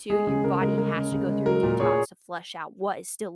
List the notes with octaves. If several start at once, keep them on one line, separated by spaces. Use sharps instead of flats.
G#3 G#4
C#3 G#4
C#3 A#4
G#3 A#4
G#3 A#4
C#3
C#3
G#3
F#3 A#4
A#2
A#2 G#4 C#5